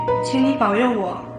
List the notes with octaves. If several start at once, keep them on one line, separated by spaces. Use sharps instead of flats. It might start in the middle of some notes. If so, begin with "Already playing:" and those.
B4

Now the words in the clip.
请你保佑我